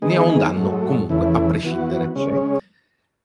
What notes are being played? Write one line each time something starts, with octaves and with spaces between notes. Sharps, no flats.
D#3 G#3 B3 D#4 G#4
G#2 F#3 A3
E2 C#3 E3 A3 E4
E3 B3 F#4
C#3 G#3 C#4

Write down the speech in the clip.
Ne ho un danno comunque, a prescindere. Sì